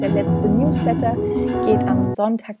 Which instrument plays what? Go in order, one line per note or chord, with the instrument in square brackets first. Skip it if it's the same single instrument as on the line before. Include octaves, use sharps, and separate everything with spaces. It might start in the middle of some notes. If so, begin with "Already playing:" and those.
Already playing: [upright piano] C#3
E3
E2
B3
F#3
E4
B2
G#4
B3
F#4
B2
B2